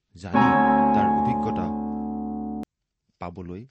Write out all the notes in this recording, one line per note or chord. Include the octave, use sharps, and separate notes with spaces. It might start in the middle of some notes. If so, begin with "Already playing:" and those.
D2 C4 C#5 G#5 A#5 E6